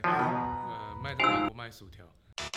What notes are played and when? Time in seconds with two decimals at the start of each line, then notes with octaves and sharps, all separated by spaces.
0.04 F3 F#3
0.19 B2 B4 A#5
1.20 F3 G#3 D#4 F5 G#5 E6